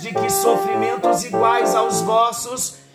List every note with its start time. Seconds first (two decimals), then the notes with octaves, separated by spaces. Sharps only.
0.14 A2 G4
0.43 F3 A#3 D4 F4
0.73 A2
1.03 F3 A#3 D4 F4
1.32 A2 G4
1.61 F3 A3 D4 F4
1.90 A2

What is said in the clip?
de que sofrimentos iguais aos vossos